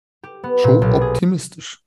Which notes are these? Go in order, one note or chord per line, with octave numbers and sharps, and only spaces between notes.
G4
B3
A#2
B1
G#4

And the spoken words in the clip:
schon optimistisch.